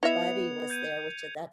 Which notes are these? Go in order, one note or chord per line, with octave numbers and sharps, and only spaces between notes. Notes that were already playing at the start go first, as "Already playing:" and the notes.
B3 E4 D#5 E5 G#6 C#7 F7
G6 G#6 D#7